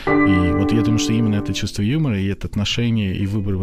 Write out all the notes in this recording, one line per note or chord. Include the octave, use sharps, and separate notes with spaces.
D3 G4 C6 D6 B6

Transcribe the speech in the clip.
И вот я думаю, что именно это чувство юмора и это отношение и выбор в